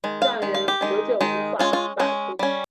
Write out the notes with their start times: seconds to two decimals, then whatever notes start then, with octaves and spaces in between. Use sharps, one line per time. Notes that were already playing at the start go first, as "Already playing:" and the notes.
0.04 D#3 G#3
0.22 F5
0.42 D#3 G#3
0.54 F5
0.68 G4
0.81 D#3 G#3 D#4
1.21 D#3 G#3 D#4
1.59 G#3 C#4 F4
1.73 F4
1.99 G#3 C#4
2.39 G3 C#4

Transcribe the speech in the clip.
让人久久无法摆脱。